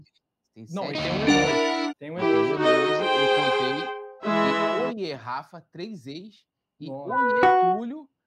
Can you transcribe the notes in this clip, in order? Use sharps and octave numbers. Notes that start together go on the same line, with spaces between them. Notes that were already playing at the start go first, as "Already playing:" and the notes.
D2 D#4
D4 A#4 F#5
E4
E4 G4
D#4 F#4 A4 D#5
G#4 C5 G5
E3 G#3 E5
B4
F#4